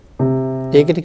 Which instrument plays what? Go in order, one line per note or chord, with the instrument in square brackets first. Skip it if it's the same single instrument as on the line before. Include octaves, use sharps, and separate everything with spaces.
[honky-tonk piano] C3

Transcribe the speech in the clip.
ඒකට